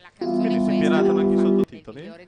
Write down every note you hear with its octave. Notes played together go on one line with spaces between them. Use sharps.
E3 G3 B3 F4
E3 G3 B3 G4